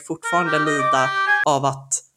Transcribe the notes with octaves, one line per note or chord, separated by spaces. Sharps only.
A#4
G4
D#5
D6
G4
G#5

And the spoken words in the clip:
fortfarande lida av att